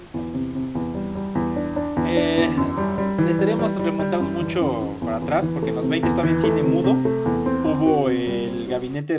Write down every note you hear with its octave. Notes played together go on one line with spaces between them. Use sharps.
E2
C3
C3
E2
G3
G3
E2
D4
D4
E2
D4
E2
F#2
G3
G3
E3
G3
G3
G3
G3
F#2
E3
F#2
F#2
E2
E2
E3
A3
C3
E2
E3
A3
C3
C3
A3
E2
C4
C4
F#4
C3
G3
C4
F#4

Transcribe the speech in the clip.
de terror? Eh, necesitaríamos remontarnos mucho para atrás, porque en los 20 estaba en cine mudo. Hubo el gabinete